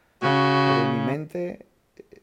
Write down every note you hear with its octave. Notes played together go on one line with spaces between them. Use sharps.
C#3 F#4